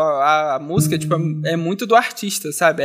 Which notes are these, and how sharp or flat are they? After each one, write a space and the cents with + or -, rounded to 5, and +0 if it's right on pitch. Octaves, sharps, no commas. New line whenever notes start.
D#3 -25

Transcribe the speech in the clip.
A, a música, tipo, é muito do artista, sabe?